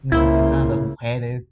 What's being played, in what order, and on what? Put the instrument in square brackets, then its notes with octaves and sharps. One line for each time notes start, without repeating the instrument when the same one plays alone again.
[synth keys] C#2 C5 [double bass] C#3 A#3 [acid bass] E4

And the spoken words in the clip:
necesitan a las mujeres.